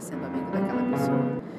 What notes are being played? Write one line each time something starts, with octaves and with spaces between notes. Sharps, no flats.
F2
F2
G3
B3
C#3
B3